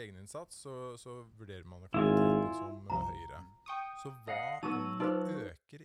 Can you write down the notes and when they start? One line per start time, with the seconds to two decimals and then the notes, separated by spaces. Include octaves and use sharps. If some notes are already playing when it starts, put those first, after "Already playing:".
1.94 G#1 E4 F4 G#5
2.90 C2 F3 A#5
3.66 G5 C#6 D#6
4.28 D#5 F5 F#5
4.63 F#3 B3 D#4 C#6 E6 D#7
5.00 D#4 F4 B4 C5 D5